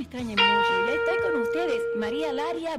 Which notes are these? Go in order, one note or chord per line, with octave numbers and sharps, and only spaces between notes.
A#4 A#5